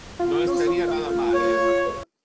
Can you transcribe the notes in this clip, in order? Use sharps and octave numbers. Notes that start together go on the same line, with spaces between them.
F4
C#5